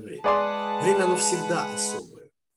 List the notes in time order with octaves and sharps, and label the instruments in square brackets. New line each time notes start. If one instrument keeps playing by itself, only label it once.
[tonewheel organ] G#3 B4 F#5 [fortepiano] G#4 D5 C6 [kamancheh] A5